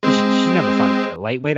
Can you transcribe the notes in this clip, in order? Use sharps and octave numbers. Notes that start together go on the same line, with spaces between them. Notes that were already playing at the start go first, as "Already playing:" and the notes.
G#3 C4